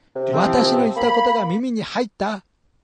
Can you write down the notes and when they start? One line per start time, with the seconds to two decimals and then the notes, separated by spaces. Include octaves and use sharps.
0.16 C3
0.33 F3 C4
0.97 A#3 B5